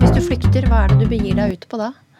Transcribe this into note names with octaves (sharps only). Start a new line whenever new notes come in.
A1
F4
E2
G2
C2
C3
A#1
B3
A#1